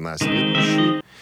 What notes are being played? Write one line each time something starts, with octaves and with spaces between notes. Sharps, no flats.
D#3 G#3 C4 D#4
D#3 G#3 C4 D#4 E5
D#5